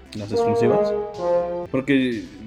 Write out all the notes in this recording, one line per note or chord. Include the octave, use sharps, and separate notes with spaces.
A#3
G#3
F3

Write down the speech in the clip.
las exclusivas. Porque,